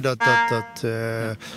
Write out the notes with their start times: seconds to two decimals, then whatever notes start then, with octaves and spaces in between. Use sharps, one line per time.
0.21 A#3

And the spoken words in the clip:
dat, dat, dat, uh, ja.